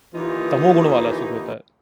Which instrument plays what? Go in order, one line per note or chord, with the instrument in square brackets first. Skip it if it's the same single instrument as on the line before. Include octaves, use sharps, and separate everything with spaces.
[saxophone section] D#2 D3 D#4 [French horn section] E3 A#3 [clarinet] F4